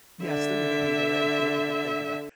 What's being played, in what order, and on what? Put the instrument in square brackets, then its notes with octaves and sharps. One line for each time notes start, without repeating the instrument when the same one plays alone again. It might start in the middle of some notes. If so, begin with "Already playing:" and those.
[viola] D3 E5